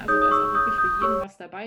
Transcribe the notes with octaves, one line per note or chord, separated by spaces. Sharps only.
D#4 G#4 C#5 D#6 G6
D#6
C#6 E6
D#6 G6
D#6 G6
G4 C#5 C#6 E6